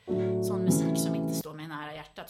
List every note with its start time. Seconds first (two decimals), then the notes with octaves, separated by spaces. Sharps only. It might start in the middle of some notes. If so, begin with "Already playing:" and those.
0.07 A2 F#3 A3 D4 F#4
0.67 C3 E3 A3 C#4